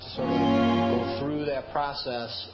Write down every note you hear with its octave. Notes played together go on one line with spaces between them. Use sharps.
G2 E3 A#3 C#4 F4